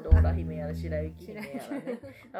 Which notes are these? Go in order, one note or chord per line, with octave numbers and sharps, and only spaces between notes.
E2